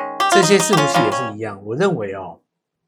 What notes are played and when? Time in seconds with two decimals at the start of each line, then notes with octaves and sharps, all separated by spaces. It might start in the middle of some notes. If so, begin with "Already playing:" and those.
Already playing: D#3 G#3 C#4
0.20 G4
0.32 F4
0.43 D#4
0.60 D#4
0.73 G4
0.77 C#4 F4
0.94 C3 G3 A#3 C#4 F4
1.12 C#4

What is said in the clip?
这些伺服器也是一样，我认为哦，